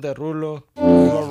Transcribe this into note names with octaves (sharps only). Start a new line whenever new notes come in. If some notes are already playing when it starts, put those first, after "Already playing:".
F2 D4